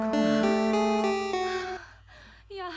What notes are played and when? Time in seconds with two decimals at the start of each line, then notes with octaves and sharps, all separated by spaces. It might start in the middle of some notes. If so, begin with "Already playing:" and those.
Already playing: A3
0.13 D4
0.43 G4
0.73 G#4
1.04 G4
1.33 F#4